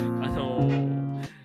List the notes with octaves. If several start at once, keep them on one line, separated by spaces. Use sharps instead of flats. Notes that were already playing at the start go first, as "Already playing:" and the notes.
Already playing: A#2 F3 C4
C#3